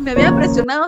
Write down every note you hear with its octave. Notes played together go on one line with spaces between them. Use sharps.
D#2 C#3 F3 A#3 D#4 C#5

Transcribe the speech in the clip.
me habían presionado